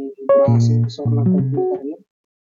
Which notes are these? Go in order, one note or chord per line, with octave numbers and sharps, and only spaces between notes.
C#5
A#2
A#2
F#3
C3
F#4